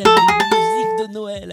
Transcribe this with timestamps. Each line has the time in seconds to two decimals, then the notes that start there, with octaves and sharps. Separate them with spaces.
0.05 A4
0.17 A#5
0.28 G#4
0.40 A5
0.51 A4